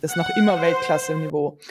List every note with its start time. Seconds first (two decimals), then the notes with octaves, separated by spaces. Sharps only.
0.10 F#5
0.59 C5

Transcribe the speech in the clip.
Das ist noch immer Weltklasse-Niveau.